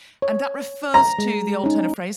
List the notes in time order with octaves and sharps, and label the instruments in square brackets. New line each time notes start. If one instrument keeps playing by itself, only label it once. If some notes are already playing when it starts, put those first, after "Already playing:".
[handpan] C#5
[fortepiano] A#5
[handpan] G#3
C#4 D#4